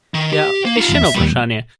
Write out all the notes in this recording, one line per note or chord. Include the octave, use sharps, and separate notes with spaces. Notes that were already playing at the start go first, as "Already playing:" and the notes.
D#3
G4
A#3
D#4 F4
E5
G3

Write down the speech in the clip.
Ja, je še eno vprašanje.